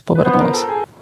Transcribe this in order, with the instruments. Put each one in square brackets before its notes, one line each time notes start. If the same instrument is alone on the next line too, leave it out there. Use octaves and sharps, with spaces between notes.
[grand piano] B4
[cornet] B3 [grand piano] C5
[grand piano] A#4
A4
G#4